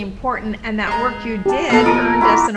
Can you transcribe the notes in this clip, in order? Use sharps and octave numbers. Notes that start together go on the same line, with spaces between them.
G#3 A#5
G4 A5
B2 A4
F4 A#4 D#6
E4 F#4 D6